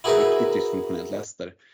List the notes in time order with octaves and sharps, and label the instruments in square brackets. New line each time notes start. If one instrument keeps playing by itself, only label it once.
[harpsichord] E4 F#4 G#4 A#4 B4 E5